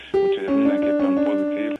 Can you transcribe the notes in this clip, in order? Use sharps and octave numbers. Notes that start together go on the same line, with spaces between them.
G4
C#4
D4
D4
C#4
D4